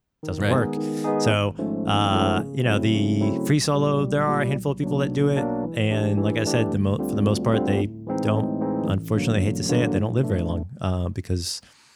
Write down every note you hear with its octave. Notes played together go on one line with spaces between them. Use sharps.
D#3
G#3 B3 D#4 G#4
D#3
G#3 B3 D#4 G#4
G#1
G#2 F3 A3 C#4
G#1
G#2 F3 A3 C#4
C#3
F#3 A3 C4 E4
C#3
F#3 A3 C4 E4
B1
A#2 G3
B1
A#2 G3
B1
B2 F#3 A#3 D4
B1
B2 F#3 A#3 D4
E3
A3 D4 G4
E3
A3 D4 G4
D2
D3 G3 C4 F4
D2
D3 G3 C4 F4
A2
E3 G#3 C4 D#4
A2
E3 G#3 C4 D#4
A1
G2 D3 F#3 A#3
A1
G2 D3 F#3 A#3
A2
E3 A3 D4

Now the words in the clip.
doesn't Right. work. So uh, you know the free solo, there are a handful of people that do it, and like I said, the mo- for the most part, they don't. Unfortunately, I hate to say it, they don't live very long uh, because